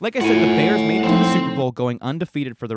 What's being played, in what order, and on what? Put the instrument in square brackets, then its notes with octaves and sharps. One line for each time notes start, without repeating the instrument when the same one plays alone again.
[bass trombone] A2 [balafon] E4 F4 [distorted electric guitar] F#5 G#5
[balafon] F3 D#4 [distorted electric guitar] C4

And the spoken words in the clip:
Like I said, the Bears made it to the Super Bowl going undefeated for the